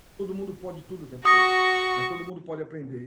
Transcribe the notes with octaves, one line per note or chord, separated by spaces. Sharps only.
F#4 C#6 D#6 A#6